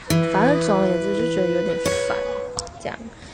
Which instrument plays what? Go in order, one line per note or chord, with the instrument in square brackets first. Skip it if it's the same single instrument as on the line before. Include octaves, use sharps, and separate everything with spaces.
[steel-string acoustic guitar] E3 [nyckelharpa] B4
[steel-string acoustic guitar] C#5